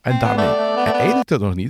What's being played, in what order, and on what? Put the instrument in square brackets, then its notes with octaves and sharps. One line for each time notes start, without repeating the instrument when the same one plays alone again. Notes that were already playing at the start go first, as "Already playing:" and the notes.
[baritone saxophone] C4
B3
[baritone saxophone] A3 [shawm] D5
[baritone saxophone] A3
B3
A3
B3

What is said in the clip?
En daarmee eindigt het nog niet.